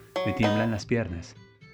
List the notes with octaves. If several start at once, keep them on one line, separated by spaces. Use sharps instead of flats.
F#3
B3 D#4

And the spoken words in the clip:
me tiemblan las piernas